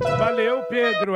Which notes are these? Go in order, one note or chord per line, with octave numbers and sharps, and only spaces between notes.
B4 E5
D#5